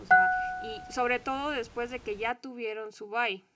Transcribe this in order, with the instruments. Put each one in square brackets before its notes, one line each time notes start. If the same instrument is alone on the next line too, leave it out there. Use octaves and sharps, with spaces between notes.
[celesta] F#5 F#6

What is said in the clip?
O sea, y sobre todo después de que ya tuvieron su bye.